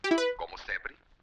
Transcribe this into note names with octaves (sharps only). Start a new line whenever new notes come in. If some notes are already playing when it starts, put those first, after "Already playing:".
G4
E4
B4